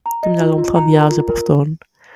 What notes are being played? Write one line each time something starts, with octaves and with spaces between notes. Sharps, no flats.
A#5
D#5
F4
F4
A#5
A#4
F4
A#4